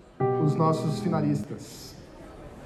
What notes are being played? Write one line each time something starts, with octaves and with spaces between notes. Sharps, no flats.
B2 G4
G#3
G#3
G#3
G#2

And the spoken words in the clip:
os nossos finalistas.